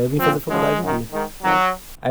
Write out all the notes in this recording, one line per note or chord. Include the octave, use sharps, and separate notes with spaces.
A#2 F3 C4
F#2 C#3 F3 G#3
F#2 D#3
G#2 D#3
F2 D#3 F#3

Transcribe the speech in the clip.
eu vim fazer faculdade aqui. Aí